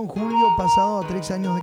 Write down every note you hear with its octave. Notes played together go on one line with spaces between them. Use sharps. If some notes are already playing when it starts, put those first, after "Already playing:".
A#2 F#3 A#3 G#4
A#4
G#4
A#4
D#3 G#3 B4
A#4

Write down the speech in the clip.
en julio pasado a tres años de